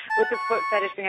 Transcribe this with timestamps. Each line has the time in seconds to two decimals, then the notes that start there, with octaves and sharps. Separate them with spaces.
0.10 A5
0.22 F#5
0.34 C#6